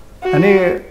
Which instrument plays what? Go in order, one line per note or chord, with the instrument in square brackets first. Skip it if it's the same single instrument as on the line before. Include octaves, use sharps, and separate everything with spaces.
[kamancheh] F#4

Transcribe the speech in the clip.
אני,